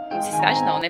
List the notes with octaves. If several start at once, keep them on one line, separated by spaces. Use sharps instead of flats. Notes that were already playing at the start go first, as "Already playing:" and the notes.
Already playing: D#4 F5
G#3 G5
D#3 G#5
A#5
G#5
C4 A#5
G#5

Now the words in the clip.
Necessidade não, né?